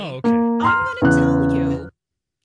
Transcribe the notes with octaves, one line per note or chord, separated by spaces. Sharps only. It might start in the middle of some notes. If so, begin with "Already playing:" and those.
A#3
A#5 C6 F6
E2 C#3 F#6